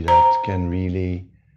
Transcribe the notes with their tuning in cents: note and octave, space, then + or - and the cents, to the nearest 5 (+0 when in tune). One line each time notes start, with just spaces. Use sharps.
C5 +0 A#5 +0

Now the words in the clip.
that can really